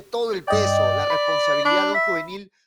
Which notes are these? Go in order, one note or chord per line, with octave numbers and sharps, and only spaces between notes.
G2 D5 D#5 G5
B5
D4
E5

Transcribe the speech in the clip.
todo el peso, la responsabilidad de un juvenil